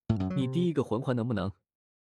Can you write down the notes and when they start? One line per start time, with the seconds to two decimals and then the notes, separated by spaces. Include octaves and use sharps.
0.09 A2
0.20 F#2
0.30 F#3
0.41 C3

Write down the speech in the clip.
你第一个魂环能不能？